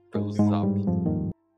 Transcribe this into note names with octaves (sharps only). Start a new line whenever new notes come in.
G#2 G#3
G#2 G#3
G2 G3
F2 F3
D#2 D#3